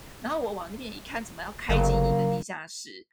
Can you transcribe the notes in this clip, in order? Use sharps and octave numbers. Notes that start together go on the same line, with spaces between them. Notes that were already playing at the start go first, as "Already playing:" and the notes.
G1 C#3 F#3 A#3